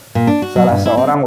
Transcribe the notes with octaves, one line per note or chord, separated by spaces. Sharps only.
A#2
D4
F#4
F#3
G2
E4
C4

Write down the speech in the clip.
salah seorang